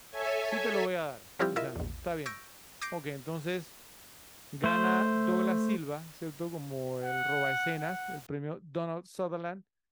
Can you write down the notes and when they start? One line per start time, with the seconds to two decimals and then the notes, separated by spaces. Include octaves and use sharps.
0.11 A4 C#5 E5 G#5
1.39 F3 G3 C4 E4 F4 G4
1.56 E4 F4 A#4 D#5 E5
1.76 A#1 E2
2.26 C#6 E6 G6 A#6 D7
2.82 D6 G6 A#6 C7 D7
4.64 A3 C5
7.04 F#5
7.80 F#5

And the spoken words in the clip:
sí te lo voy a dar. O sea, no, está bien. Ok, entonces gana Douglas Silva, ¿cierto? Como el roba escenas, el premio Donald Sutherland